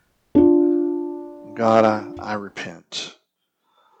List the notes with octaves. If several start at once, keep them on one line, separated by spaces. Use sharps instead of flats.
D4 F4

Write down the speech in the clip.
God, I, I repent